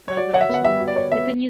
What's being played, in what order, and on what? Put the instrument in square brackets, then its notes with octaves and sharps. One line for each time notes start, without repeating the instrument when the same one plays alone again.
[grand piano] C#5
[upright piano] F#4 [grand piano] D5
[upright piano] C#5 [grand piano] F#5
[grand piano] E5
[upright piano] B3 [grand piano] F#5
[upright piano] G3 [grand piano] E5
[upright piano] F#4
[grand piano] D5
[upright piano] C#5
[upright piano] B3 [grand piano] E5